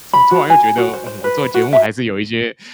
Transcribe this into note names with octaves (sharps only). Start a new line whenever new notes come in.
B5
F#4
G#5
F#4
C5
C5
B4
F#4
E5